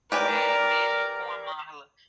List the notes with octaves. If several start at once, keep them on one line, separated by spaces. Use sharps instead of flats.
G4 A#4 B4 D5 G#5